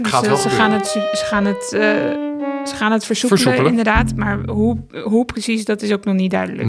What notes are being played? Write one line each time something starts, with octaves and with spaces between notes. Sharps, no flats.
G4
D#5
B4
D4
C#4
F1 A3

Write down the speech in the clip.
Dus Gaat wel ze, gebeuren. gaan het, ze gaan het, ze gaan het versoepelen, Versoepelen. inderdaad. Maar hoe, hoe precies, dat is ook nog niet duidelijk.